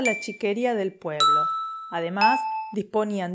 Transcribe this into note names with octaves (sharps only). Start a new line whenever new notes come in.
D7
E6
A5